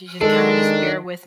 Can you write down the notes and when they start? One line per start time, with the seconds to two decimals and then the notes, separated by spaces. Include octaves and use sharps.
0.21 D#3 G#3 D4 A4